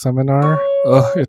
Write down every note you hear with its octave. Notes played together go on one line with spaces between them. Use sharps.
C#5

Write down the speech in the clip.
seminar. Ugh, it